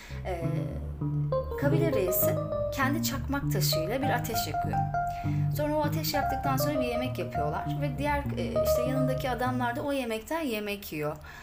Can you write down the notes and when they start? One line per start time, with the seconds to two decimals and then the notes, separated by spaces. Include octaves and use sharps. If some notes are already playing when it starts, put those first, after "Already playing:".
0.10 C2
0.42 C3 D#3
0.71 D2
1.01 D3
1.32 D2 C5
1.51 A#4
1.62 C3 D#3
1.72 G#4
1.92 G#1 C5
2.08 D#5
2.22 G#2 D#3 D#5
2.37 D5
2.52 A#1 D5
2.82 A#2
3.13 D2
3.43 D3
3.72 G#1 D#5
4.03 G#2 D#3 G5
4.34 G1 F5
4.54 F5
4.64 G2 D3
4.73 G5
4.94 G#1 F5
5.24 G2 D3
5.54 G#1
5.84 G#2 D#3
6.14 C2 G5
6.23 F5
6.30 G5
6.44 C3 D#3 F5
6.60 D5
6.75 A#1 D#5
6.95 D#5
7.05 A#2
7.35 D#2 F5
7.66 D3
7.96 C2
8.25 A#2
8.55 D2 D#5
8.67 D#5
8.75 D5
8.86 D3
8.96 D#5
9.16 A#1
9.46 A#2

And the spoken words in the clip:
Ee, kabile reisi kendi çakmak taşıyla bir ateş yakıyor. Sonra o ateş yaktıktan sonra bir yemek yapıyorlar ve diğer e, işte yanındaki adamlar da o yemekten yemek yiyor.